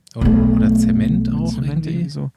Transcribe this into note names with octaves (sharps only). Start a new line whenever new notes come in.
B1 A3